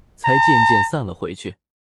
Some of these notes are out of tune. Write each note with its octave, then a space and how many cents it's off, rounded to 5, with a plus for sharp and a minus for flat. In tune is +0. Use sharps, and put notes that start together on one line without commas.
A#5 -40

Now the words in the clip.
才渐渐散了回去。